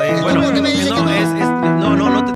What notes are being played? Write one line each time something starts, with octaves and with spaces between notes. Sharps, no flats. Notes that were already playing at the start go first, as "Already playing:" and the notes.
Already playing: D#5
E3
F#2
F#2
F#2
E3
E3
B3
E3
F#2
B3